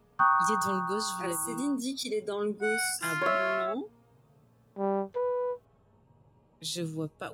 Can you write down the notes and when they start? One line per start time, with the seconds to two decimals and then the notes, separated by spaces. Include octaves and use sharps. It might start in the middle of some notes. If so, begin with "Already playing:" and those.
0.19 G5 A#5 C#6 D#6 F#6 G6
2.62 F#5
3.03 F4
3.21 C#5 E5
4.78 G3
5.15 B4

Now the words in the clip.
Il est dans le gosse, vous ah. Céline dit qu'il est dans le Ghost. Ah bon? Non. Je vois pas.